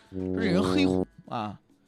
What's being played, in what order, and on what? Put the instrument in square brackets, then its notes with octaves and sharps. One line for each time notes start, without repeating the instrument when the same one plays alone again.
[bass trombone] F#2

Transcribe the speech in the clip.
说这人黑户啊，